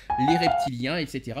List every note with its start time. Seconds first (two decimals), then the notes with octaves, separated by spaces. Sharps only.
0.10 G#5
0.28 F#5
0.47 F5